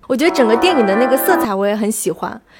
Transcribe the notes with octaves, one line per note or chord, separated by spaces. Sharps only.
F#3 E4
A#2 F3 F4 F#4
A2 C#5 E5 G5
C4 D4 F4
G5
A2 C#3 E3 B3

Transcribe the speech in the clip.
我觉得整个电影的那个色彩我也很喜欢，